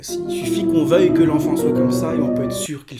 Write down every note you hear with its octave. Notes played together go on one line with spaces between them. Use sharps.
G3 F4
G3 F4
A#2 E4
F#3 E4
D3 E4
D3 D#4
D3 E4
D3 D#4
F#3 E4
B2 A#4
B2 C5
G3 C#5
B2 D5
B2 D#5
G3 D5